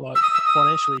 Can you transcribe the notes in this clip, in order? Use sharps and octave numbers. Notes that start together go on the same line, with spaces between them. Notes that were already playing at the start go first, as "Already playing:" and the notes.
E6
D#6
E6
D#6